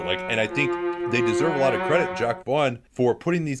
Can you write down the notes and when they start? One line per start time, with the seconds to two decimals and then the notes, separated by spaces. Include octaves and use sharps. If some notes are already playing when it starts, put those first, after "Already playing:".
Already playing: F#3
0.51 F3
1.10 F3
1.40 F#3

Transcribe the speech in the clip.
Like, and I think they deserve a lot of credit, Jacque Vaughn, for putting these